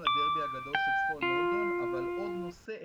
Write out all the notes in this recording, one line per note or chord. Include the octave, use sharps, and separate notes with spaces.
D6
G5
F4